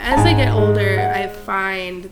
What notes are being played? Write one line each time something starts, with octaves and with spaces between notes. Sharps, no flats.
A5
G#2 G#5
G#3
F#5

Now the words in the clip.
as I get older, I find